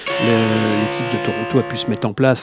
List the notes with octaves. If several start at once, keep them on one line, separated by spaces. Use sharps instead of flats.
F4 C#5